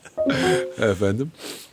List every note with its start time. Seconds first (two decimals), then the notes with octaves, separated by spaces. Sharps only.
0.18 D#5
0.26 C#4
0.34 C4
0.43 F#4
0.51 C5